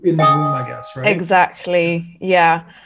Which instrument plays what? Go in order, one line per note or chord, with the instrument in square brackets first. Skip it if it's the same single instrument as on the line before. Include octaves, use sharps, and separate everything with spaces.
[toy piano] D#5 G5 G#5 D#6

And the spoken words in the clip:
in the room, I guess, right? Exactly. Yeah.